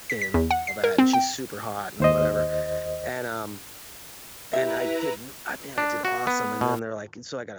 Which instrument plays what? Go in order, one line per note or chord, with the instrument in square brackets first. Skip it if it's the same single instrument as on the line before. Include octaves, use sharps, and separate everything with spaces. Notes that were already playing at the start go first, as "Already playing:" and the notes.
[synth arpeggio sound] B6
B6
E2
F#5
C7
A#4
C4
G5
[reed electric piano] D#2 C5 D#5
[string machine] E4 B4 A#5 [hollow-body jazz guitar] G4 E5
[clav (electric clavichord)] D4
F#4
B3
B2